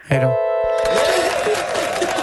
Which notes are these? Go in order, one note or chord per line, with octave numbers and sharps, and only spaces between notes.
A4 B4 C5 E5